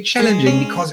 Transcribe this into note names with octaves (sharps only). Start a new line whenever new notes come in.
G#3
C#4